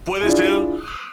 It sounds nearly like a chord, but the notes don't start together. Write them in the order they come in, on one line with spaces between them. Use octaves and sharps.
G#4 E4 F4 D4